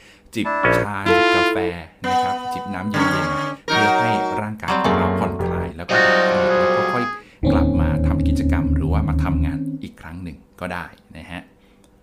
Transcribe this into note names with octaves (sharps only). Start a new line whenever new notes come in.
D4 E4 A5
A#1 C#4
E4 F4 A4 F5
B3
D3 C#4
F#3 D#4 A#4
F#3 G3 C4
F#2 A3 A#3 G#4 D5
F1 G4
F#3 G3 D#4 F4 F#4 C5 D#5
G#4
D1 D#2 D#3 A#3 C4 C#4